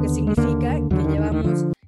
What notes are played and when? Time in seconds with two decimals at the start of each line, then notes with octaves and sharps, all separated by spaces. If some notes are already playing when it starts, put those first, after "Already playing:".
Already playing: D#2 D3 B3
0.27 G#3
0.37 D#2 D3 A#3
0.90 D#2 D3 F#3
1.04 D#3
1.18 D#3
1.32 D#3
1.44 D3 F3